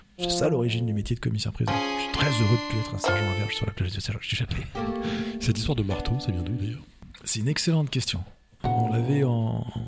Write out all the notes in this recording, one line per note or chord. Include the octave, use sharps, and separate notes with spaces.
F3
F2
F3 C#4 G#4
D4 C6
F4 A4 C5 E5
A3 A#3 G4
B3 D4
E1 A#2 F#3 F4 F#5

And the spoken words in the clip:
C'est ça l'origine du métier de commissaire-priseur. Je suis très heureux de plus être un sergent à verge sur la plage du du Châtelet. Cette histoire de marteau, ça vient d'où d'ailleurs? C'est une excellente question. On l'avait en,